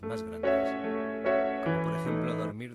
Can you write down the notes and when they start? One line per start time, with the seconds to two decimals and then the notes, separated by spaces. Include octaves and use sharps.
0.03 A3
0.43 C#4 F#4 C#5 E5
0.84 A3
1.24 C#4 F#4 C#5 E5
1.66 E3
2.06 A3 D#4